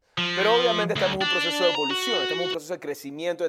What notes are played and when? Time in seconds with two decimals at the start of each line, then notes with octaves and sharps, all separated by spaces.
0.18 F3
0.96 D2
1.21 D4
1.75 A#5
1.90 F#4